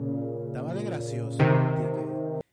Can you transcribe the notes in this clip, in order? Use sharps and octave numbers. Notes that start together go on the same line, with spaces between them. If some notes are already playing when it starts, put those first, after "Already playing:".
Already playing: A#2 C#3
C3 D#3